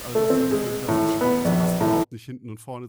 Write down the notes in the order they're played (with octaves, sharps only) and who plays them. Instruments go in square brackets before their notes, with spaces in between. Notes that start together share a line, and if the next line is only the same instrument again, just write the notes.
[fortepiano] A3
C4
G#3
A2
B3
A#1
A2